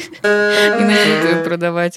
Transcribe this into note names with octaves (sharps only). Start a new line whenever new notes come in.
G#3
G#3
A#3
G#3
D#3
E3